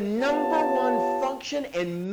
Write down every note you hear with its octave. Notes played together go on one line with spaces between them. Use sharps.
B3 F4 G4 C#5 A5